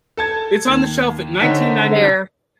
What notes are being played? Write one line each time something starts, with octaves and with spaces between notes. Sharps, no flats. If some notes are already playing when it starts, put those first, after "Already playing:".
A4 A5 G#6
D#2
D3 C4 D#4 C#5 B6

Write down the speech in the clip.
It's on the shelf at 19.99. fair.